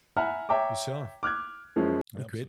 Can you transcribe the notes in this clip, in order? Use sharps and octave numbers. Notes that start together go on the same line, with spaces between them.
E5 F#5 G#5 A#5 B5 F6
C#5 E5 G5 A#5 D6
D6 F6 F#6 G#6
F#2 F3 G#3 C#4